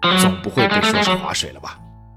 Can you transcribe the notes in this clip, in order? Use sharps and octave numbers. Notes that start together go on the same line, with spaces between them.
F3
F#3
G3
G#3
A3
G#3
F#3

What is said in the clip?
总不会被说是划水了吧？